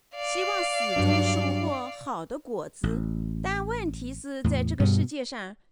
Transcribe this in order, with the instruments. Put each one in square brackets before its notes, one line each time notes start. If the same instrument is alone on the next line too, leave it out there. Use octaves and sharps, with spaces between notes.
[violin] D5 F5
[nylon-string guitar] G2 F#3 D4
[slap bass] A1
E2 A2
[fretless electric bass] G2 [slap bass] B2 B3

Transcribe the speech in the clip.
希望始终收获好的果子。但问题是在这个世界上。